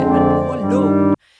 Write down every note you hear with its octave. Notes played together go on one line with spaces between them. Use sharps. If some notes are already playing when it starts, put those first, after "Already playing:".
Already playing: F2 D3 G#3 C4
D5
G2 D#3 G3